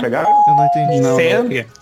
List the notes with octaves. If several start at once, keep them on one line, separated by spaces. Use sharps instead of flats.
G#5
F5
B4